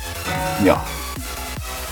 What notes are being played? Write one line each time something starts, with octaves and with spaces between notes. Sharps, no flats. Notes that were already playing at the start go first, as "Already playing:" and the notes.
D#3 F#3 D#4 B4 A5